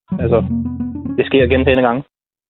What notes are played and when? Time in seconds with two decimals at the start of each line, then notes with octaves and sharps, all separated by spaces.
0.12 F#3
0.20 F2 C3 F3
0.30 F#3
0.40 F#3
0.50 A#3
0.65 B3
0.80 B3
0.95 D4
1.05 C4
1.09 C#4
1.40 E2 C#3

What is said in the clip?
altså, det sker gentagende gange,